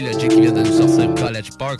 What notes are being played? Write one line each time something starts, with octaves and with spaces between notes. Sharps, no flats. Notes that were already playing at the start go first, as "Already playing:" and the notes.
Already playing: A4
C#3 E4 G4
F4
C#3 E4 G4
F2 E4 G4
C#3 D4 F4
F2 F4 A4